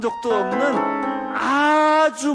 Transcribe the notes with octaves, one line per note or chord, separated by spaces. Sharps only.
A#5
B3 E5
E3 C4 C5 B5
G#3 C#4 D#4 A4
C4